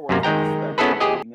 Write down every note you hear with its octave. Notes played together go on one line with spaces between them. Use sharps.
F#2 C3 A#3
D#3 G#3 G5 A#5
B3 C#4 E4 G#4 A4 B4
G4 G#4 D#5